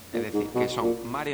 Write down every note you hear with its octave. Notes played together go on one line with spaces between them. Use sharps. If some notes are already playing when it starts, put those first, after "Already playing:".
A#2
G#2
B2
A#2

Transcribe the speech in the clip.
Es decir, que son Mario